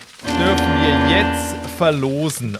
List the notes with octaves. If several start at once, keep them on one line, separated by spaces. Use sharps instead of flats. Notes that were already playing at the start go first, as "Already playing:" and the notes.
E2 A#2 C#4 D4 F4 G6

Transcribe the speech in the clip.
dürfen wir jetzt verlosen.